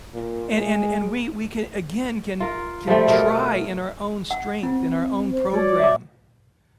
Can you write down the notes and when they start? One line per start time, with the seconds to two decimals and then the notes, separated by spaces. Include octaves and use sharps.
0.14 A#2
0.57 G#3
2.40 F4 A#4
2.87 F3 G3 A3 C4
3.08 B2 A3 A#4
4.30 F#5
4.63 C4 F4
5.32 C5
5.53 G3 F#4 C#5 D5
5.80 E5 D6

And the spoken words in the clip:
And, and, and we, we can, again, can can try in our own strength, in our own program.